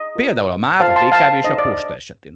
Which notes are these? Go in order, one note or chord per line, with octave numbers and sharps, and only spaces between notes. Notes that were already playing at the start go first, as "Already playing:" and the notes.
Already playing: D#5
F4 A#4
F4 A4 C5 F5 A5
A5 C6
F5 A5
D#4 A4 C5 D#5
D5